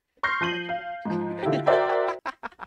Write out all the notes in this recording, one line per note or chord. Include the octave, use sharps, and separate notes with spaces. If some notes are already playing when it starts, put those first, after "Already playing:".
C6 C#6 F6 G6 A#6 C7
F3 G6 D#7 F#7
F5
G#2 F3
D3 E4 F4 G4
F#4 A#4 C5 D5 E5 G5